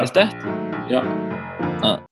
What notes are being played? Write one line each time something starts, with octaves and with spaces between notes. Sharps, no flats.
A#1
G#2 D#3 F#3 A3
A#1
G#2 D#3 F#3 A3
F1
F2 D3 F3 A#3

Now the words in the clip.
Is echt? Ja. Ah,